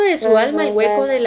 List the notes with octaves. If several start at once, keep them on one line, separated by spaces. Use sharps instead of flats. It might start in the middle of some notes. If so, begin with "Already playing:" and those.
A3
G#3
G#3